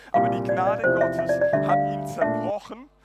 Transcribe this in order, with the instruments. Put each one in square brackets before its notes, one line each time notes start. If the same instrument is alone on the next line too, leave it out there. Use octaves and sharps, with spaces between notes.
[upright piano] C2 A#2 G3 [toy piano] F5
[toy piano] D5
D5
[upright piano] E2 C3 F3 C4 G4 [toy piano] C5
[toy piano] E5
E5
D5
D5
[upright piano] D2 D3 G3 [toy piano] E5
[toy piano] F5
[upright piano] A#2 A3 D4 [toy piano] E5